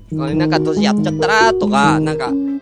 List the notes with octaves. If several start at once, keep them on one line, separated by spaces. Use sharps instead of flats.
D#3
D#3
F#4
G#3
D#3
A#4
F#4
G#3
D#3
A#4
C#4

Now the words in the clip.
なんかドジやっちゃったなとか、なんか、